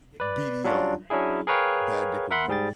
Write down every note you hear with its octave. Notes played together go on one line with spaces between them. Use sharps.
B4 D5
F#3 G3 C#4 D4 F4 F#4
F#3 C#4 D4 E4 G#4
G#4 A#4 B4 C#5 F5 G5
A#4 E5 F#5 B5 C6
G#2 G3 G#4 G5 A6